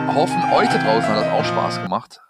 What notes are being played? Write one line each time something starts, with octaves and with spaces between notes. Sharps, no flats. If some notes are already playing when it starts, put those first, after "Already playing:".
Already playing: C3 D#3 A5
A5
G#5
G5
F5
F#5
C3 E3 G5
F5
E5
D#5
A#2 F3